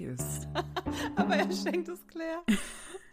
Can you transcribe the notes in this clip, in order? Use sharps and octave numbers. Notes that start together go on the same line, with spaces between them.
D2
A#1 F2 D4
G3 G#3 A#3 C#4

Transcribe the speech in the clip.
ist. Aber er schenkt es Claire.